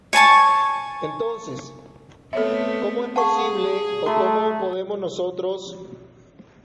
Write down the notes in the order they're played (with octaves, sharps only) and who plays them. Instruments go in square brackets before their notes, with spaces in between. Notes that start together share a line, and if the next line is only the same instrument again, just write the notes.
[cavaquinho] C#5 G#5 A5 C#6
[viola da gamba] A3 B3 C4 [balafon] A4 C#5 E5
[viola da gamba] G#4 [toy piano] F5 A5 C#6 [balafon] F#5
[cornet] A3 [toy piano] F#4 [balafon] A5 A#5